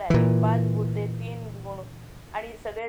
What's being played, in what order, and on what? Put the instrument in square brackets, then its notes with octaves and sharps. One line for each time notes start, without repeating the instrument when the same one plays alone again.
[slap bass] A#2 E3